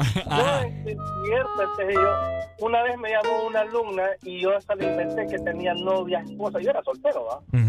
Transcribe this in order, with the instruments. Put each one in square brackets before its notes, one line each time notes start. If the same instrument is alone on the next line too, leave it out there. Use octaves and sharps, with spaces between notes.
[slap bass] G1 D3
[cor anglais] D#5
G#4
[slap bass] F2 [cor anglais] D5 [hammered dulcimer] E5
[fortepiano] A#4
[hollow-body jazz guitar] C#2 D#4 B4 E5